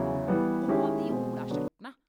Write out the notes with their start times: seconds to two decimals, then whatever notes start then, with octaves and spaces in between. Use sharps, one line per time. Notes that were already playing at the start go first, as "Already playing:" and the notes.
Already playing: E2 C#3 F#3 E4
0.28 E3 G3 B3
0.68 D#3 G#3 C#4 E4 G4
1.09 B2 G#3 C4
1.50 D3 F#3 B3 D4